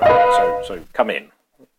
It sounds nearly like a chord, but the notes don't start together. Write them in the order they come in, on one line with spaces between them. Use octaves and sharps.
F5 D#5 B4